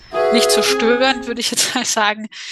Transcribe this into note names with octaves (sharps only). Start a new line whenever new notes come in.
F#4 G#4 B4 E5
C4 G#5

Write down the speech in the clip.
nicht so störend, würde ich jetzt mal sagen,